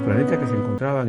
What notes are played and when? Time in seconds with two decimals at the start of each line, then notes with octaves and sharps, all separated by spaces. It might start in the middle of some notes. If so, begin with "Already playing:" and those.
Already playing: B3 C#4
0.13 B3
0.28 D#4
0.42 B3